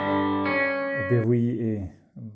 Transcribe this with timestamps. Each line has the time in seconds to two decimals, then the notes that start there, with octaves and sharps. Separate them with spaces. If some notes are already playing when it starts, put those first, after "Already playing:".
Already playing: G2 D3 G3
0.46 C#4